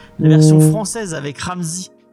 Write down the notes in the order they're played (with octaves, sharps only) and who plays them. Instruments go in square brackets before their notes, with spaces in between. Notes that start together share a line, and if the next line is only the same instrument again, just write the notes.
[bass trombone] D#3